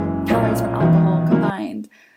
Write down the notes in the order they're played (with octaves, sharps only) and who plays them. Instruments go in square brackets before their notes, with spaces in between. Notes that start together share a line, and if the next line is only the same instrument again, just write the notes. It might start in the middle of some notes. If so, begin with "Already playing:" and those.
Already playing: [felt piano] F#1 F#2 E3 G#3
B1 A#2 A#3 C#4 E4
[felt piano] D#3 F#3 B3 [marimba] E3
[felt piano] C#3 F#3 A#3 E4